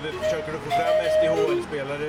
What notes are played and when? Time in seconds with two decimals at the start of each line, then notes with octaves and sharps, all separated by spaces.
0.11 F#4
0.21 D#5
0.70 F5
0.86 D#5
1.03 D#5
1.35 G#4
1.46 F4